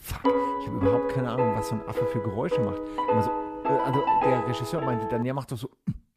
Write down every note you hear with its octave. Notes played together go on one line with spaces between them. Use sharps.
C#4 G#4 B4 B5
C#4 G#4 B4
E4 G#4 B4 A5
E4 G#4 B4
D#4 G#4 B4
B5
D#4 G#4 B4 A5
E4 G#4 B4 A5
B5
B5
A5
E4 G#4 B4 G#5
E4 A4